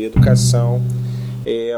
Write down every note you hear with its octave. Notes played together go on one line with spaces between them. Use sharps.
B2 G3